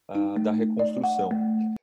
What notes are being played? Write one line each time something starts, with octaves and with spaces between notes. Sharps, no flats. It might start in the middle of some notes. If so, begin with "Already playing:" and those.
D#4
A3
D5
F#5
A3